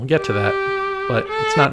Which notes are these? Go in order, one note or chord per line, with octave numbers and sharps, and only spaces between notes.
G4
A4